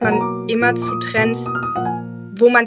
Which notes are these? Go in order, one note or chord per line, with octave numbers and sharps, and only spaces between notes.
B2 F#3 A#3 F#5
A#5
D6
A#2 F3 A#3
D6
D#6
B2 A#3
D#6
F6
D#6
A#2 F3 A#3 F#5
G#5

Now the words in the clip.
man immer zu Trends, wo man